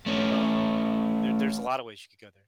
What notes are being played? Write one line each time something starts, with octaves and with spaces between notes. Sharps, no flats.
A3 C#4